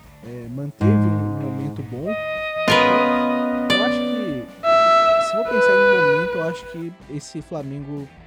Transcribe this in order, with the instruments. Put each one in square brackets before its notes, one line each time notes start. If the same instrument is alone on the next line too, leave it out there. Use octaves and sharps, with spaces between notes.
[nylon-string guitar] G#2
[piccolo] D#5
[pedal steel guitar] B3 C#4 [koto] F4 A#4 B4
[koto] D5
[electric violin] E5
B4